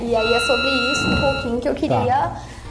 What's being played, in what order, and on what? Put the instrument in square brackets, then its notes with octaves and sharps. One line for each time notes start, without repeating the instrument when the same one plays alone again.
[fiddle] E6 F6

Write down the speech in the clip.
E aí é sobre isso um pouquinho que eu queria tá.